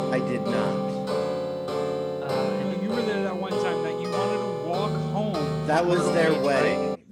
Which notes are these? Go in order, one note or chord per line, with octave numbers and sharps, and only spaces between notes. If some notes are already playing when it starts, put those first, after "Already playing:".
Already playing: D2 C3 D#3 G3
D2 C3 D#3 G3
F#2 D3 F3 A3 B4
F#2 D3 F3 A3
G2 E3 A3 C5
G2 E3 A3
B1 B2 G#3 B3
D#5
B1 B2 G#3 B3 D5
D#2 D#3 F#3 A3
D#2 D#3 F#3 A3 D#5
F2 D3 G3
A#4
B4
C5
C#5
F2 D3 G3 D5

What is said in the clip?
I did not. Uh, and no, you were there that one time that you wanted to walk home. from That was Myrtle their Beach, wedding. right?